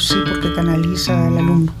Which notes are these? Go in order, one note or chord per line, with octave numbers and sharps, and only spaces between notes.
D3
D3
D3
B2
C#3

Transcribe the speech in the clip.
sí porque canaliza al alumno,